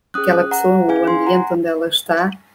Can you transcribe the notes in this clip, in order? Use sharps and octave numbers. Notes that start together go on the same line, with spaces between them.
C#4 G#4 D#6 F#6
F#5 A#5
C#4 G#4 F5 G#5
G#5 C6
F#5 A#5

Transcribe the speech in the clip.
aquela pessoa, o ambiente onde ela está,